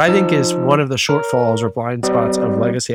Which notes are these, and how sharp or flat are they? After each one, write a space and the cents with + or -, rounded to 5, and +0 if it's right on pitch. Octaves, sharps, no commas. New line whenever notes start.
F3 +0 D#4 -15 E6 +30
A#4 +0 C#5 +25
G3 -35 C4 -45 D5 +40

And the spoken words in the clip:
I think is one of the shortfalls or blind spots of legacy